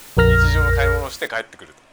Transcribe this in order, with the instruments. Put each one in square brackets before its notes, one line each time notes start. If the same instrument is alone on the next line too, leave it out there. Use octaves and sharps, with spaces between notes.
[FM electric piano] A#1 F2 A#4 F6 A#6